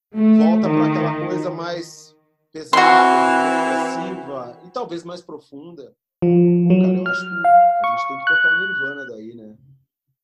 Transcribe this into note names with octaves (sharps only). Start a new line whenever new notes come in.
A3
D#3
E3 C4 F#4 C6
F3
F#3
F6
F5
C#6
F#6